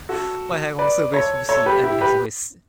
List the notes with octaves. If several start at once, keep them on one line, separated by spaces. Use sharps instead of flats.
F#4 A4
B4 D5
A4 C#5
A4 C#5
G4 B4
E4 G4
G4 B4